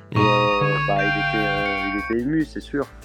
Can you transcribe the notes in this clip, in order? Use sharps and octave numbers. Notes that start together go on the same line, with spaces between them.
B2 A#5 C#6 D#6
D3 C#5
F5 G5 G6 D7
C#7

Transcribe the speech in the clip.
Mm. Et euh, bah il était euh, il était ému c'est sûr